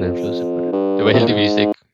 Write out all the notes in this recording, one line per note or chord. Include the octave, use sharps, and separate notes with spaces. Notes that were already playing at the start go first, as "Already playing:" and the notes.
Already playing: F2
G2
C3
A#2
G#2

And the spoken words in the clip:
en indflydelse på det. Det var Ja. heldigvis ikke